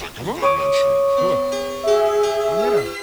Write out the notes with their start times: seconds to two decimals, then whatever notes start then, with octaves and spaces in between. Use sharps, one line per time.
0.42 C#5 D6 D#6
1.83 G#4 E5